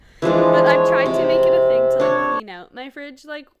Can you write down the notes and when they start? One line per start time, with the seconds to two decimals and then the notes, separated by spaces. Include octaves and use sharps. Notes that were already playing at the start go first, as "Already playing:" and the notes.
0.22 E3 F3 G#3 D4
0.66 C#5
1.06 C3
2.00 D4 C#5